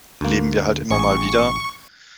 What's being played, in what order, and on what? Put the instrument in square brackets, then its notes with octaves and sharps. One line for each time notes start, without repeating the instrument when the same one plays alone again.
[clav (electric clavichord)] D2 A#3
[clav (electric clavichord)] A1 G#4 [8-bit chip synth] C#6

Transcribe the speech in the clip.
leben wir halt immer mal wieder,